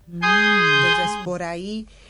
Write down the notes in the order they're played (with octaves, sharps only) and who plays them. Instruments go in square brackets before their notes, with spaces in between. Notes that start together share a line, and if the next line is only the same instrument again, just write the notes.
[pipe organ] G#4 G#5 C6 D#6 G6